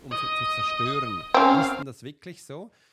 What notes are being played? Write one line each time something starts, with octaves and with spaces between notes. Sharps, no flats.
D#5
C4 C#4 F5